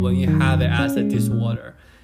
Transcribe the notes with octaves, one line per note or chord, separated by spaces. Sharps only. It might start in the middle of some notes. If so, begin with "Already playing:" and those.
Already playing: F#2 F#3
F#2
D#3
F#2
F#2
C#4
G#3
A#2
A#2